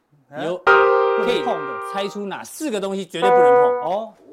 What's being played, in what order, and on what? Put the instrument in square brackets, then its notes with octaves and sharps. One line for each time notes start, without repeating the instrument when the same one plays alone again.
[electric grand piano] G4 A#4 C5 D#6 F6
[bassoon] B3